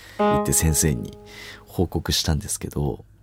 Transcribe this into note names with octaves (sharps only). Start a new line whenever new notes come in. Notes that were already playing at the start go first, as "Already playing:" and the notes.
G#3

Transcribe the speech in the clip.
行って先生に報告したんですけど、